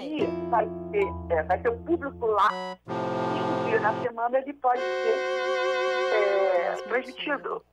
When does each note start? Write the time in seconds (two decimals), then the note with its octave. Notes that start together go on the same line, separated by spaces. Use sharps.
0.19 F2 E4
0.99 E2 B5
2.49 F#3 B5
2.88 A2 C3 F3
4.76 F#4 C5